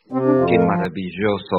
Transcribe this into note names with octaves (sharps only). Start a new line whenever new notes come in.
C3 C4
D4
F2
F4
F3 A#4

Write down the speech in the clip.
qué maravillosa